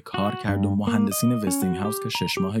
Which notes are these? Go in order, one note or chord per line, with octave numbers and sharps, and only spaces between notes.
F#4
G2
A#3
D#5
C#4
F#4
G4
A#5
G4